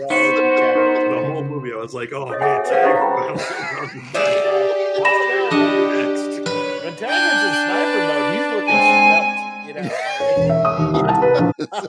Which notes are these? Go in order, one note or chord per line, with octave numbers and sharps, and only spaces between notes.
B3 D#4 F#4 C5
D#4 A#4 D#5
C#3
A4 C#5 D#5
G#4 A4 E5 F#5 G#5
C#5
B4 C5 D5 F5 F#5
D#4 E4 G4 A4 C5 C#5
G5 B5
G4 G#4 D5 E5
B5 A#6 E7
D4 D#5 F#5
B4 C#5
D4 G5 G#5 F#6
B4 D5
G#3 C4 G#5
C#5
E1
E5
D#6
D#2
C2
A5
B4
A#1